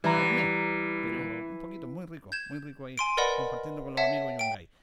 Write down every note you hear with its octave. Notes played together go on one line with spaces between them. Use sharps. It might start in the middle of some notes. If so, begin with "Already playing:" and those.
E3 G3 A#5
G6 G#6 E7
G#5 C6 D7
A#4 B4 D5 D#5 F#5 B5
C#5 E5 F#5 A5
G5 D7